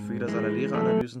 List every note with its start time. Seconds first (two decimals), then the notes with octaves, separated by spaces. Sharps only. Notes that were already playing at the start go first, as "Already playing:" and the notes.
Already playing: G#2
0.28 E3 G#3
0.74 F#2 A3